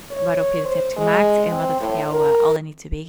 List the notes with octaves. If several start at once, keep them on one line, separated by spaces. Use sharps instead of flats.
C#5
C5
G#3
C4
A2
A#4